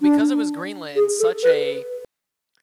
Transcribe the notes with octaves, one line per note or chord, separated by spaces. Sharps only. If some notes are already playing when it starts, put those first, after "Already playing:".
D4
G#4
A4
B4